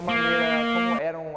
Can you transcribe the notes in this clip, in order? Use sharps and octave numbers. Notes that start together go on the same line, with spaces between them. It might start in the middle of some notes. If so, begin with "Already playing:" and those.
A#3